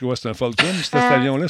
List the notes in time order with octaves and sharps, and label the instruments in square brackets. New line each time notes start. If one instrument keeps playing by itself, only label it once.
[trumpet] B3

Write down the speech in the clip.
Quoi, c'est un Falcon, cet avion-là?